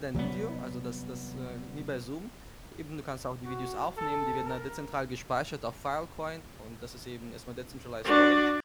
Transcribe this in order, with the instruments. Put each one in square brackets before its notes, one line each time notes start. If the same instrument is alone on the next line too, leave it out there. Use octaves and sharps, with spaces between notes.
[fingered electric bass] C3 F#3 G3 B3
[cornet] F#4
A4
A#4
[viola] D4 F#4